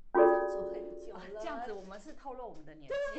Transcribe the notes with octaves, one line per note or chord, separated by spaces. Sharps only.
C#4 F4 F#4 G#4 A4 D5